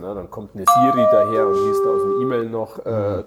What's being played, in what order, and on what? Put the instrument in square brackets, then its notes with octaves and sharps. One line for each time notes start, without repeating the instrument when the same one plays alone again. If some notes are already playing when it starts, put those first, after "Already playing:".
[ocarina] F5 [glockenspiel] D6
[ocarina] D#5
G4